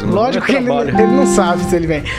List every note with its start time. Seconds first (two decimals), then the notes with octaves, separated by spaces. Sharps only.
0.93 G3 F4 G5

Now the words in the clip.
Lógico que ele, ele, não sabe se ele vem.